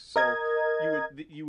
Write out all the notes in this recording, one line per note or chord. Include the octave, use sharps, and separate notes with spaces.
A#4 D#5 G#6